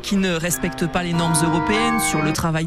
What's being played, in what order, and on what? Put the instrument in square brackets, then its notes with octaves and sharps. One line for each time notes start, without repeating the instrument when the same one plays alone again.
[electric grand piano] C3 G#6
[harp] G#1 [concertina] A#3 B4
[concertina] G4 [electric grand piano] C6 D6 G#6 [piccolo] C#7
[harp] D#3 F#3 A#3 [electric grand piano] G3 [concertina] D#5 D#6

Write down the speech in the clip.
qui ne respecte pas les normes européennes sur le travail